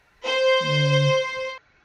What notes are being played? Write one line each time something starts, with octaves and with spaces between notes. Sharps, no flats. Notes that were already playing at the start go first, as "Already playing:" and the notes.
C5